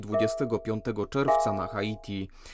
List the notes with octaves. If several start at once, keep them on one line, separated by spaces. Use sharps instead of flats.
G#4 A#4 E5
G#4 A#4 E5 F5 G#5 C6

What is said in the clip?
25 czerwca na Haiti.